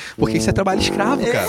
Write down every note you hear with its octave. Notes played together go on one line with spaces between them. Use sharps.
A2
G1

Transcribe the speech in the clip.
porque isso é trabalho escravo, cara.